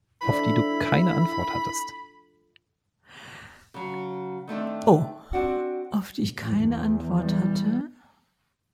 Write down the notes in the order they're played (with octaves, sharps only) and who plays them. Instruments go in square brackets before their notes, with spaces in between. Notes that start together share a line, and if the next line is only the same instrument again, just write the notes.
[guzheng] F3 A3 D4 [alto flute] E4 [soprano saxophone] B5
[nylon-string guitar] C#3 F#3
D#3 A3 C4 D4
C4 D4 F#4
[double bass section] E2
[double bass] G3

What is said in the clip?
auf die du keine Antwort hattest? Oh, auf die ich keine Antwort hatte.